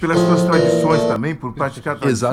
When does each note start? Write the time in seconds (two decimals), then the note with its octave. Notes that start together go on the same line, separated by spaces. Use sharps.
0.13 A2 F3 G#4
0.52 A#2 E3 A#4
0.90 A#2 A3